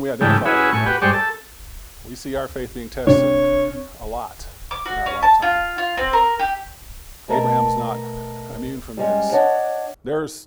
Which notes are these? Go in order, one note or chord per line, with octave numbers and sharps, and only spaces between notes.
G#2 C#3 E3 A3 G4
C#4 E4 F#4 G#4 B4
A2 G#5 C#6
F#4 G4 B4
G2 G#3 G4 C5 D5 C#6
A4
C3 D4 C#5
D6
F#4
C#4
A5
F4
F4
C4
A#4
G4
B2 A3 A#4 E5 A5 A#5
G3 G#3 C#4
D4 C#5 D#5 F#5